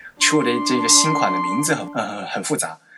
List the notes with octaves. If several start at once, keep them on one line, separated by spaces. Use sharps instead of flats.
D4 C6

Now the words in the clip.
出的这个新款的名字很呃很复杂。